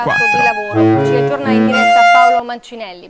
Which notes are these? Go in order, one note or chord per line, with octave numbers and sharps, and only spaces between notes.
G#5
A2
C#3
A2
F5